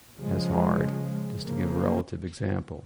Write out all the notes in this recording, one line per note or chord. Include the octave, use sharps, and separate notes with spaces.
C#3 F3 G#3
C#3 F3 A#3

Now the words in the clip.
as hard just to give a relative example.